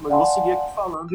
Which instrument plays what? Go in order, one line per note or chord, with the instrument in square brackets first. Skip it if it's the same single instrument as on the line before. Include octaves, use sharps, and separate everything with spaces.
[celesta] D5 F5 F#5 G#5 A5 C6